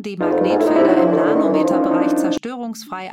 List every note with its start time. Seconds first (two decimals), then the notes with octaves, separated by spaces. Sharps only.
0.21 E2 D#4 F4
0.31 F2
0.40 G2
0.49 G#2
0.59 A2 E4
0.67 A#2 D#4
0.76 C3 D4 E4
0.88 F#3
0.97 F3
1.06 E3
1.12 D3
1.16 D#3
1.26 D3
1.35 D#3 C#4 D#4
1.44 E3
1.54 D#3
1.63 F3
1.72 C#4 D#4
1.82 D4 E4
1.91 C#4 D#4
2.00 C4 D4